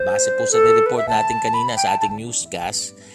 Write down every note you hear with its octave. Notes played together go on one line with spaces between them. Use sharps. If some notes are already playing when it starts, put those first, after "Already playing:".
Already playing: C5
A4
B4
E5
A5
B5
G5
A5
A5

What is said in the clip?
Base po sa nireport natin kanina sa ating newscast,